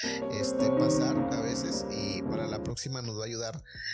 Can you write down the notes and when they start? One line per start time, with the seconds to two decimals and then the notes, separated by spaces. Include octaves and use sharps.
0.03 C2 C3 G3 A#3 A#4
0.21 C#4 C#5
0.40 C4 C5
0.58 C2 C3 G3 C#4 C#5
0.77 D#3 D#4
0.96 C4
1.15 C#2 C#3 G3 A#3
1.70 C#2 C#3 G3 A#3
2.25 D#2 C#3 F3 G#3 C#4